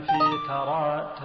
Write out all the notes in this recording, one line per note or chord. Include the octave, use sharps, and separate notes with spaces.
G5
A#5
D#5
A#5
D6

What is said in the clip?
في ترا